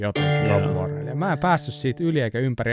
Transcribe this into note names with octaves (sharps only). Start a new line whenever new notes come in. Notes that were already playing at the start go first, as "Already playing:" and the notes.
D3 F5 G5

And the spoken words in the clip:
jotenkin Rob Warneria. Mä en päässyt siitä yli eikä ympäri.